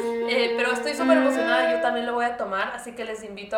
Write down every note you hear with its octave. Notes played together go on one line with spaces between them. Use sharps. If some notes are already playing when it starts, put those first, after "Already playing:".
Already playing: A#3
C4
E4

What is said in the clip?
Eh, pero estoy súper emocionada, yo también lo voy a tomar, así que les invito